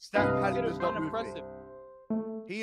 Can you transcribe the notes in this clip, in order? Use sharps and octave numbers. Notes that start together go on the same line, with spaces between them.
C2 G2 B4 D#5 F5
C5
A3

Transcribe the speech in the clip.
Stat is padding does not move me. He